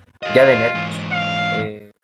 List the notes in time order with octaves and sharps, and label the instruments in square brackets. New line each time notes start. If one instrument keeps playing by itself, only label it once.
[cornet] F4 [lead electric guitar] G4 D#5
[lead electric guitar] G#2 E3
[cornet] F5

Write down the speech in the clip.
ya de nervios.